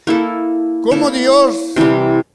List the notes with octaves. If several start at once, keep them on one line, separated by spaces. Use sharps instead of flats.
A#3 E4 A4
A#3 E4 A4
C3 E3 G3